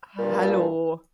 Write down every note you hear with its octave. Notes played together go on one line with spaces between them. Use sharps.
G2 A#2 G3